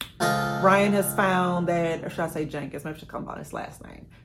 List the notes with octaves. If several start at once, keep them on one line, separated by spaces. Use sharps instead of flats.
C#2 F3 F4 A4 D#5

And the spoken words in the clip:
Ryan has found that, or should I say Jenkins? Maybe I should come by his last name.